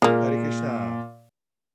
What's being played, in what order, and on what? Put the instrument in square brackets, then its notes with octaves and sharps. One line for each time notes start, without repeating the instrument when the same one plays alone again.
[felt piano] A#2 [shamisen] G#3 A#3